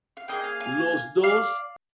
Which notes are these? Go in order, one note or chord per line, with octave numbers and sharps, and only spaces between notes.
F5
A#3 D#4 G#4 D#5 G5
F5 G#5
F5 G#5
D5 F5